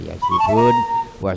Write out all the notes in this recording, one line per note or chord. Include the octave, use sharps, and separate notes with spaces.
B5
C#6
A5
E5
A#5